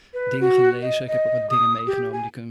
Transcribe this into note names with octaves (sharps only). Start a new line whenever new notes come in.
B4
F#4
D#5
D#5
D#6
G4
G#5